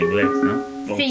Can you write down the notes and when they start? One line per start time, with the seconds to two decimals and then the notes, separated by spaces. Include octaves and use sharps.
0.02 G#4
0.23 C#4
0.42 C#4